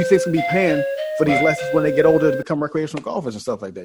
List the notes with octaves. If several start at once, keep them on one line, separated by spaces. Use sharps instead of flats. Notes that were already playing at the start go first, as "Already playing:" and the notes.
Already playing: C5
F5
C#5
D#5
F5
C5